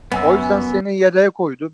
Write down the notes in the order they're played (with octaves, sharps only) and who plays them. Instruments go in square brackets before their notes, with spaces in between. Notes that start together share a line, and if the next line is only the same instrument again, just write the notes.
[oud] F#2 [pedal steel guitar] B3 G#5 E6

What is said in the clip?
O yüzden seni yedeğe koydu.